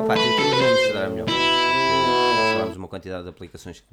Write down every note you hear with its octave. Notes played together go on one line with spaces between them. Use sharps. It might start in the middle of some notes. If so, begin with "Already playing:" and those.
Already playing: A3
B4
B2 A4
B4
C5
A2
B2 E4
C3
B2
A2